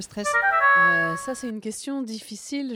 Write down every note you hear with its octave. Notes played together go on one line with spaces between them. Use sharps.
D5
A#4
G5
E5
C#5